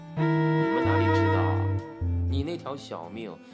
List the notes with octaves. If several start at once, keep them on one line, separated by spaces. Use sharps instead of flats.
D#3 E4 A#4
G2
F2